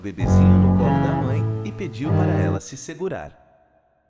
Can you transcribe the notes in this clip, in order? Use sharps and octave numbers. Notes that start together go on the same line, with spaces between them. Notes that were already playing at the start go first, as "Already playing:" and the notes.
F#1 F#2
C#3 E3
A2
G2 D#3